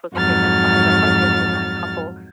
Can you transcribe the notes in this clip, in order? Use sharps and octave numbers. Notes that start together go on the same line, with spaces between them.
F2 G#2 F#3 F6 A6